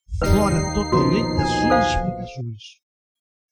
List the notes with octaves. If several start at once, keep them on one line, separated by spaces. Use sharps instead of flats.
F1 D#2 G#2 G3 D#4 B4 C7
A#1 B2 F3 F#4
G#5
A4 C5 F5